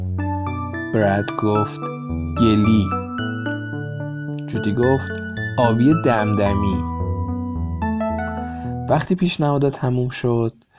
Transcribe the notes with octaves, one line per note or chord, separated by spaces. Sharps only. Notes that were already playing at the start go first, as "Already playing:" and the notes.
Already playing: F#2
D4 A5
B2 D6
E4 A6
D3 F#6
E4 D6
D3 E6
B3 D6
E2
D4 E6
F#2 D6
B3 E6
A2 F#6
D4 F#6
D3
D4
D3
A3 F#6
F#2 A6
A3 F#6
A2 A6
A3 F#6
A2 E6
B3 D6
E2 B5
B3
F#2
B3
E2
A3 A5
E5
E2
F#5
B3 F#5
B2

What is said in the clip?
براد گفت گلی. جودی گفت آبی دمدمی. وقتی پیشنهادات تموم شد